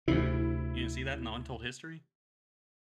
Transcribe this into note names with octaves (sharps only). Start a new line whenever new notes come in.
D2 C3 E4